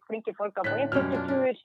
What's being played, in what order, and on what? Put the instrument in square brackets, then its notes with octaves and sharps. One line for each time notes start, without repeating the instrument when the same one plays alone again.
[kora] A2 D3 [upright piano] F#6 B6
[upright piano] F#2 F6 [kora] B2 G3 C#4
[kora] D4 F4
D4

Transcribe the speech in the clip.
flinke folka på infrastruktur,